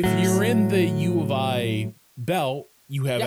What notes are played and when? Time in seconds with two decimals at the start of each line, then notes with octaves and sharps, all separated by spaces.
0.04 A2 F#3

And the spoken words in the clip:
If you're in the U of I belt, you have Yeah.